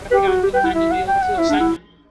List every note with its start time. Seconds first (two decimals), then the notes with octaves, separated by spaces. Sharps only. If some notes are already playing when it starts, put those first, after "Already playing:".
0.11 G4 B4
0.27 F#4 G4
0.43 G4
0.53 B4 G5
0.64 E4 F#5
0.74 E4 E5
0.91 F#5
1.07 G5
1.22 F#5
1.38 E4 E5
1.49 D4 F#5
1.60 E4